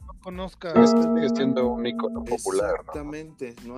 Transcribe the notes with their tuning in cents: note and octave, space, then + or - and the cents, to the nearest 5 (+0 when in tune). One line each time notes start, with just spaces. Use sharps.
A#3 +0 G#4 +0 E5 +0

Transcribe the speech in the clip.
no conozca sigue, siendo un ícono popular. Exactamente, ¿no?